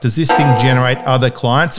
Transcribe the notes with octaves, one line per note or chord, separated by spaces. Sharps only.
F3 A#3 B3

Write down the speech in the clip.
Does this thing generate other clients?